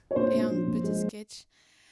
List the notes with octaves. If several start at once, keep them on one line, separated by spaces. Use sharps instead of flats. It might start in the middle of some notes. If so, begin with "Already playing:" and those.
C#5
A#2 C5
A#2
F3
A#2
G#3